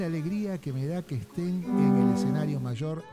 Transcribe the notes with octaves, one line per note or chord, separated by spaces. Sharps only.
G3 B3